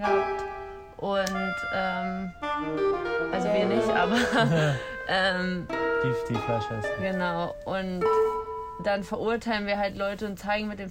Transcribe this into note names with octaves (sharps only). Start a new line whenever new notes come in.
G4 E5 G5 G#5 D6
D5
F5
D4
D#3
G4
F4
A#4
E3
B3
G#3
A#2
A3
G#4
B4
C5
E4 A#4
G#4 G#5
D5
A4 B5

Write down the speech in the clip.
gehabt. Und ähm, also wir nicht, aber ähm, die, die Fleisch essen. Genau. Und dann verurteilen wir halt Leute und zeigen mit dem